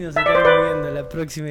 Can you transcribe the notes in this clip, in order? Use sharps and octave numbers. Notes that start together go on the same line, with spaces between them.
E5
D5
C5
B4 D5